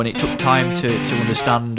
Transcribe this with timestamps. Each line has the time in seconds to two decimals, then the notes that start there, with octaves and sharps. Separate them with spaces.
0.15 B3 D4
0.40 F3
0.89 D3 B3
1.09 C#3 G#3
1.36 G#4 F5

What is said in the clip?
And it took time to to understand.